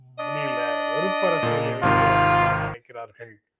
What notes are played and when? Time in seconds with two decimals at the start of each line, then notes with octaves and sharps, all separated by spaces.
0.19 D4 D#5
1.43 A#2 A#3
1.83 G#1 C3 D#3 F4